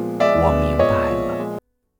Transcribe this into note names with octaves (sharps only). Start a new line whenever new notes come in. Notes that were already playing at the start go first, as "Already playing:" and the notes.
Already playing: A#2 F3 G#3 B3
G#3 D5 E5
B3
A#2 C#5 D#5
F3
G#3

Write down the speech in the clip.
我明白了，